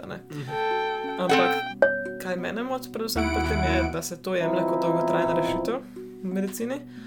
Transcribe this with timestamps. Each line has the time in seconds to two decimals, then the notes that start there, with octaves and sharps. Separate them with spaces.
0.50 A4 G5
1.29 C4 A4 F#5 G5
1.82 C#5
3.15 D#2 E4 F#5 D7
4.39 E3 F3 C4 D#4 E4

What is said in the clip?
Uh mhm. -huh. Ampak kaj mene moč, predvsem pri tem, je, da se to jemlje kot dolgotrajna rešitev v medicini,